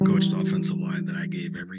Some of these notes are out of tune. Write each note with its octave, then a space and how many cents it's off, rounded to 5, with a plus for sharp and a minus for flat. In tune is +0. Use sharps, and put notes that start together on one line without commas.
E3 -10 G3 -40